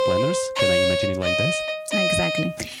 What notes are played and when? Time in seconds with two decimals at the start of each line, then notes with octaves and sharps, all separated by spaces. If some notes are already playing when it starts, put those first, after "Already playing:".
Already playing: C5
0.56 C#5
1.22 D#5
1.91 D#5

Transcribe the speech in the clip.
planners. Can I imagine it like this? Exactly.